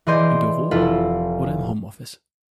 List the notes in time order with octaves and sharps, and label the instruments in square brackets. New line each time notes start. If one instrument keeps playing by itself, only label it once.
[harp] E3 G#4 D5 D#5 C6 G6
F1 E4 F4 A4